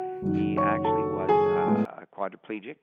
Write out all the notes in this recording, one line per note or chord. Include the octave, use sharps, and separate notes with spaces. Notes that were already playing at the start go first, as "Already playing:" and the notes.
Already playing: F#4 F#5
F#1 F#2 D#3
C#5 C#6
A4 A5
G#4 G#5
A2 G#3 B3